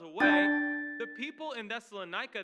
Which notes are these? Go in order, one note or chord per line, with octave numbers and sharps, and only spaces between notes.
D4 G5 A6